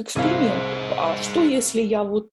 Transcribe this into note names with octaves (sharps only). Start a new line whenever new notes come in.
C2 E4 G#4 C5 F5